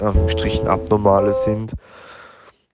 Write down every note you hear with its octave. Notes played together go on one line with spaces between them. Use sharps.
E2 A2 C4
C4